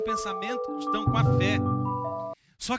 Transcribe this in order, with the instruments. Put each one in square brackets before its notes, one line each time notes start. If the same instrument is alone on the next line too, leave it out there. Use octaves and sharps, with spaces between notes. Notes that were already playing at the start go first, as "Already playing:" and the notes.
Already playing: [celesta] A4 E5
D6
G5
B4
D4
D6
[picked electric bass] B2 [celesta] G5
[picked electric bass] D3
[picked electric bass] G2 B2 [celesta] B4
[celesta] D4
D6
B5
E5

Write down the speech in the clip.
pensamento cristão, com a fé. Só